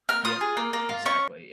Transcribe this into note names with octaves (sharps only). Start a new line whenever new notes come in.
A#3 F6
F4 D#6
G#4
A#3
A#3
F4
C#4 C#6